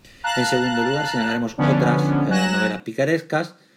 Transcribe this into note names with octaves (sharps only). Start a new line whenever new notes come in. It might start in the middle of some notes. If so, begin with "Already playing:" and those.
F5 A5 A#5 F#6
D3 F3 B3 C#4 D4
F#3 G#5 F#6 A#6 E7